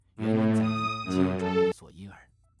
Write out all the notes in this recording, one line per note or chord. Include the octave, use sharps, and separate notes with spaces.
A2
D#6
F#2
A4